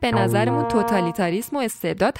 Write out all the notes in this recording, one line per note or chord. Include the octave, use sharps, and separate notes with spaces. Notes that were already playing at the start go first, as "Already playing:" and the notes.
A#2 A#3
A#3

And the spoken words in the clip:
به نظرمون توتالیتاریسم و استبداد